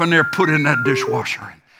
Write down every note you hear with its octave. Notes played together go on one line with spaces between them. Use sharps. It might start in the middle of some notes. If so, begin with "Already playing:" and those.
F6
A#6
C#7
F6
G4
A4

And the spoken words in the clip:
and they're put in that dishwasher.